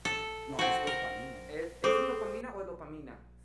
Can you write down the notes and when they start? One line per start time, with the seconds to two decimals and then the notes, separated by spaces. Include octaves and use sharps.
0.05 A4
0.59 C4 D#4 F#4 F#5
0.87 A#4
1.84 C4 G#4 A4 C5